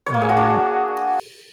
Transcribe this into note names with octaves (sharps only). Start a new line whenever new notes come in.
C#5
A#3
G#4
F#4
D4